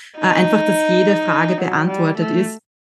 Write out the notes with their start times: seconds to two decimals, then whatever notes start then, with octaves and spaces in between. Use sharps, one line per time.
0.19 D#4
1.61 F#3
1.88 G3
2.17 A3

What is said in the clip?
äh, einfach, dass jede Frage beantwortet ist